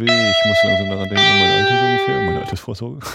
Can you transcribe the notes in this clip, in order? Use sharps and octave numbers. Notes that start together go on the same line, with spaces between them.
E5
G4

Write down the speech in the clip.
weh, ich muss langsam daran denken, an mein Alter so ungefähr, meine Altersvorsorge